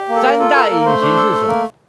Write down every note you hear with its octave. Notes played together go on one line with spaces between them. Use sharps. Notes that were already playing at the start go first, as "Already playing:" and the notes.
Already playing: G4
A#3
A4
A#3 A#4
F4 A4
A4 A#4
A#3
A#4
A3 C5
D4
A4
A3
A#3 A#4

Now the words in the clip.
三大引擎是什么？